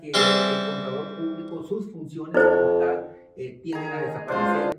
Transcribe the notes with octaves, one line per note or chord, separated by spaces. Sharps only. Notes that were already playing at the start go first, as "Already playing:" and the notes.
E3 G3 C4 E4 G#4 A4
F2 D#4 E4 C5
D#3 G#4 A#5
C#2 E3 G3 G#3 D4 F4 C5